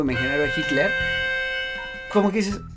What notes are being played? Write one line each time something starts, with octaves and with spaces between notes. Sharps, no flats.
C5 F#5